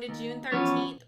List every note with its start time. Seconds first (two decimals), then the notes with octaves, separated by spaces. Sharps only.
0.09 D#2
0.52 E3 F3 B3 C#4 C#5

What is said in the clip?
to June 13th